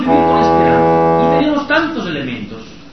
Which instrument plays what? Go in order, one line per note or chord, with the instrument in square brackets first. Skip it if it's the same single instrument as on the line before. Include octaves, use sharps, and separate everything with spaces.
[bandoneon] E2 E3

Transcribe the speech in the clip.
vivir con esperanza y tenemos tantos elementos,